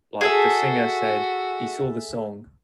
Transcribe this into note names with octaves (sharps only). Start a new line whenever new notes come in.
F#4 G#4 A4 E5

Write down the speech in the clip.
Like the singer said, he saw the song